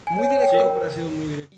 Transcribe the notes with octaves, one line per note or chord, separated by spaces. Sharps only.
G#5
C#5
C#5
G5
A#4